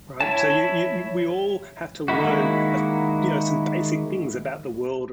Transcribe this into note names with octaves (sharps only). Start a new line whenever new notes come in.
E4 C#5 A5
D#3 G#3 A#3 E4 F#4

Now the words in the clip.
right? So you, you, we all have to learn, a, you know, some basic things about the world